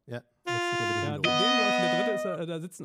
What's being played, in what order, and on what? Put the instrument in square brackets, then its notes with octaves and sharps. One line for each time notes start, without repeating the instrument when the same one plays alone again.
[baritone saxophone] F4
[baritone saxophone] B3 [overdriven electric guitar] D#5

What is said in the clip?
Ja. Witzig. Der mit den ja, den, den glaube ich, und der dritte ist, äh, da sitzen